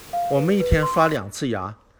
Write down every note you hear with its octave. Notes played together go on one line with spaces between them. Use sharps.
F5
B4
B4
C6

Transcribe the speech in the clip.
我们一天刷两次牙，